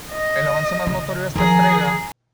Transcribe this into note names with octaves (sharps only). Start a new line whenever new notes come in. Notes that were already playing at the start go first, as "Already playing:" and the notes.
D#5
C#3
D#3 F3 G#4 A#4